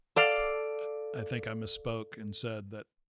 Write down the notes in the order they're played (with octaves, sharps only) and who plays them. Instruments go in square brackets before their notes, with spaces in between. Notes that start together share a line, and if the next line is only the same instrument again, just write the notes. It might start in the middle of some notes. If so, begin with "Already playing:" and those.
[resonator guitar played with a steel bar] A4 D5 F5